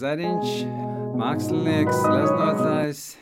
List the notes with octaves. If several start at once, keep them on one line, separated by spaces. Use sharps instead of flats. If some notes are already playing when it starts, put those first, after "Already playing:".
G#3 G#4 G#5
B2
B2
G#3
G#3
B2
G#2
F#3
G#2
D#3 B4 B5
G#2 D#5 D#6
F#3 C#5 C#6
G#3 D#5 D#6
B2